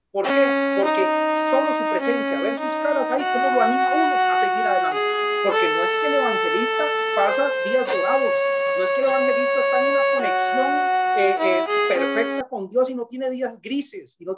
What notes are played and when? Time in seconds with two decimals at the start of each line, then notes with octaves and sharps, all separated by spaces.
0.24 C#4
0.84 D#4
2.01 C#4
2.59 D#4
3.18 F#4
4.93 G#4
5.52 A4
7.28 C5
7.87 C#5
9.05 C#5
10.21 F#4
11.39 E4
11.68 G#4
11.98 C#4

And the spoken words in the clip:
¿Por qué? Porque solo su presencia, ver sus caras ahí, cómo lo anima uno a seguir adelante porque no es que el evangelista pasa días dorados, no es que el evangelista está en una conexión eh, eh, perfecta con Dios y no tiene días grises y no